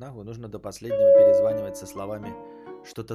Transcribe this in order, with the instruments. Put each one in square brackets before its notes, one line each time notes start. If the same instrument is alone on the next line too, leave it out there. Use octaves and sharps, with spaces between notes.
[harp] C#5
E4
D4
C6
A#3
F#4